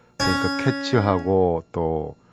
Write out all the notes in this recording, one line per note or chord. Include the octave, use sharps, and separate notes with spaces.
C#4